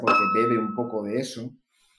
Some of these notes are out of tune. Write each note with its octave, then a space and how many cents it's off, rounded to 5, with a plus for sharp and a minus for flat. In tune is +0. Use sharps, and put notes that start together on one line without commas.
E6 -25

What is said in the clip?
porque bebe un poco de eso.